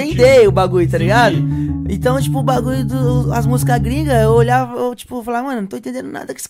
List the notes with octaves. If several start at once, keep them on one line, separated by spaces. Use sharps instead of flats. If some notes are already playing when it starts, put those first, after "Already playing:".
Already playing: C4
C2
A#2
C2
C2
C2
C2
C4
D3 C#4
D3 C#4
D#2 D4
D#2 C#4
D#2
D3
D3
D3
C#2 A3
C#3
C#3
D3
C#2
C#2
C#3
C#3
C#2
C#2
C#2
C3